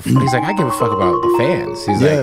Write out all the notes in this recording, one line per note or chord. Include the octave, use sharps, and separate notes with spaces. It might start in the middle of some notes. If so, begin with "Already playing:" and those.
D#4 C6
G5
D#4 G#5
A#5
C#5 C6
C#6
A#4 C6
C6
F4 C6
C#6
F4 C6
A#5
C#5
G#4
D#4 G#5